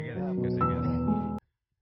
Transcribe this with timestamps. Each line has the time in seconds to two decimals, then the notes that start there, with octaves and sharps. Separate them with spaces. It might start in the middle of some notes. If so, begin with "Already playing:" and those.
Already playing: D#3
0.15 F#3
0.37 B2
0.61 E2 E6
0.84 E2
1.07 G#3